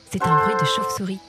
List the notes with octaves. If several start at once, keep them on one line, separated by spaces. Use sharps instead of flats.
A4 C5 F#5